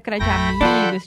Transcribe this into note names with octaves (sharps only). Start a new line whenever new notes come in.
A1 F2 A3 G5 B5 A#6
D#3 F3 D4 F4 A4 F#5 G5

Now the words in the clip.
crédito amigo, esse